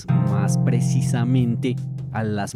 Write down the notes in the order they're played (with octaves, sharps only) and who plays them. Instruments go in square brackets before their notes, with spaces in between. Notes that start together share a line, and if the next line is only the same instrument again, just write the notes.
[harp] C3 D#3 F3